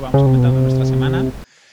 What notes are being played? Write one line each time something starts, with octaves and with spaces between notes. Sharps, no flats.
C#3
C3
B2
C3